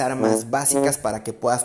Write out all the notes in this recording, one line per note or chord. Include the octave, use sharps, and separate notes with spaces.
A2
C#3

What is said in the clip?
armas básicas para que puedas